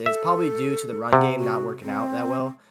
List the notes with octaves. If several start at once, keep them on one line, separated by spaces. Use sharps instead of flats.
A4 E5
C3 F#5
F#4
C4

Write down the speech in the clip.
And it's probably due to the run game not working out that well.